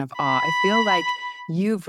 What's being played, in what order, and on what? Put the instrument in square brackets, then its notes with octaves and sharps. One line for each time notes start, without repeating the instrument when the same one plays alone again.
[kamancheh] B5